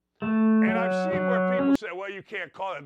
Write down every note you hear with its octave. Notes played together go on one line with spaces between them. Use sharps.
A3
F#3
F#3
C#4